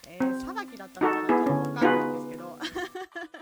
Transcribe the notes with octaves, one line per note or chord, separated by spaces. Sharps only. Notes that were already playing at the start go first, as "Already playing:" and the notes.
C4
D#4 F#4 A4
B3 E4 G#4
D3 C#4
B3 D#4 F4 F#4 G#4 B4